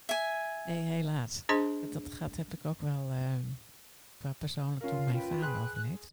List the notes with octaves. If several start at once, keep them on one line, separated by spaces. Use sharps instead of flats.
E5 G#5
D4 G#4 C5 D#5 A5 C6
C#4 F4 A#4 F5
F4 B4 G5
G#4 C6 F#6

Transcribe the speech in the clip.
Nee, helaas. Dat gaat, heb ik ook wel uh, qua persoonlijk toen mijn vader overleed.